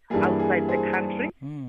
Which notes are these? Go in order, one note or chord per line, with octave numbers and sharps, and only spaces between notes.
G2 E3 G3 A#3 G#4
G#4
G#4 C5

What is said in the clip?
outside the country, mm.